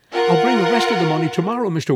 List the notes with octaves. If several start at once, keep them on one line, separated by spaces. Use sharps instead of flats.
F4 A#4 F#5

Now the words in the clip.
I'll bring the rest of the money tomorrow, Mr.